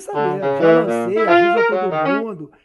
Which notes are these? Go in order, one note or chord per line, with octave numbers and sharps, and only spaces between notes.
D3
C#3
E3
A#2
E4
F4
A#4
F#3
D#3
C#4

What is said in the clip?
saber. Já lancei, aviso a todo mundo.